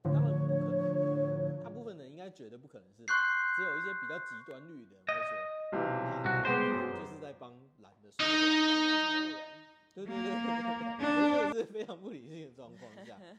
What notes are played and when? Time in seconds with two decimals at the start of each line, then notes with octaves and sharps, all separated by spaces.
0.05 A2 D3 F3 C#5
3.08 C6 C#6 F#6 G6 C7
5.09 D#5
5.72 B1 C3 E3
6.25 C2 F#4
6.45 G#3 B3 G4 C5
6.72 F#2
8.20 D#4 D#5
10.08 A#3
11.00 D4